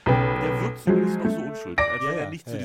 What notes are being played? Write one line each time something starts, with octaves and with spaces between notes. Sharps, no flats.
B1 C#3 B4 G5
F3 F#3 G#3
A3
D5 D6 A#6 D7